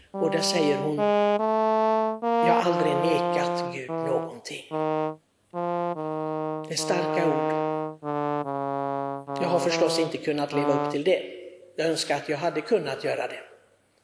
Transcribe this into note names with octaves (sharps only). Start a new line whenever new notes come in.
G3
G#3
A3
A#3
F3
E3
D#3
F3
D#3
D#3
D3
C#3
C#3
E3
D3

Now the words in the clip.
och där säger hon, jag har aldrig nekat Gud någonting. Det är starka ord. Jag har förstås inte kunnat leva upp till det. Jag önskar att jag hade kunnat göra det.